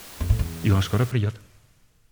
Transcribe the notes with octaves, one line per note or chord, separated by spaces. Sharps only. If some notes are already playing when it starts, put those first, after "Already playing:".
F2
A2
E2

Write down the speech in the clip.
И он скоро придет.